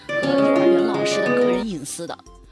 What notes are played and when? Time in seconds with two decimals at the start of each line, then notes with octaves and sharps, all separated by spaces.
0.09 D5
0.23 C#4
0.38 G#3
0.56 F4
0.78 F#5
0.94 G#3
1.11 D5
1.26 B3
1.41 A#4